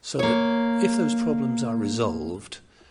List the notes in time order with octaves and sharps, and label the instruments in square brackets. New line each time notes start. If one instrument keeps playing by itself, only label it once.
[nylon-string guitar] A#3 C#5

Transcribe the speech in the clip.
So that if those problems are resolved,